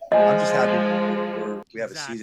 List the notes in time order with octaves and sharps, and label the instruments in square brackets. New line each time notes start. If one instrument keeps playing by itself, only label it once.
[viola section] F3 G#3 [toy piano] D#5 G#5